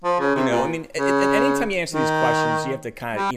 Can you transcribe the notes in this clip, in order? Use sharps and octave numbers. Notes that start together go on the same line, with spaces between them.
F3
C#3
C3
A#2
C#3
D#3
G3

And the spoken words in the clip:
You know, I mean, anytime you answer these questions, you have to kind of, you